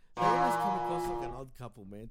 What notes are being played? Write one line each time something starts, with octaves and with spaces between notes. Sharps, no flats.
A#2 E3